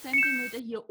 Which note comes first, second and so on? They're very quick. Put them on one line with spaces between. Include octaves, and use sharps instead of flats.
C#7 E7 G6